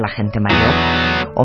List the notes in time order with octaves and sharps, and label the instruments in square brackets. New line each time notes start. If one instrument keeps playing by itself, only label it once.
[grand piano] E2 [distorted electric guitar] F#3 B3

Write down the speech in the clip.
la gente mayor. O